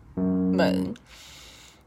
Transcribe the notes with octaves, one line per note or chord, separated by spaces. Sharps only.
F#2